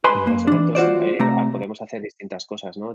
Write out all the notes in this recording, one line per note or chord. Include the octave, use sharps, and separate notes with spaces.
B4 G#5 B5 C6
A#3
E3 D4
F4 F#4 C5 D5
C3 A3 A#5